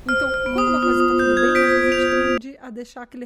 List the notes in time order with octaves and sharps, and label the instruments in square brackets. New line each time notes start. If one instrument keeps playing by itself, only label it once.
[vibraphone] C5 [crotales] F6
[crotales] F6
[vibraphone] B3
[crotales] D#6
[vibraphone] F4 [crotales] D#6
[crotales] D#6
[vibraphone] C5 [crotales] G6
[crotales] G#6
[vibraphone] C5 [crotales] B6 D7
[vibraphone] C5 [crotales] D7 F7